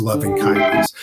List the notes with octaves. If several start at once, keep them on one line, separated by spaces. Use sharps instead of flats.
D3
G4
G#2
E5 G5 C6
F1 E4 G#5